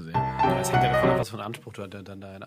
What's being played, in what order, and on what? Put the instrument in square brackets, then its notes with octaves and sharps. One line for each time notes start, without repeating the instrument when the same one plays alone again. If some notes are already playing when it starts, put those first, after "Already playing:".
[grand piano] C2 A5
A5
C3 F#3 G5
C2 F#5
D#5
C3 F#3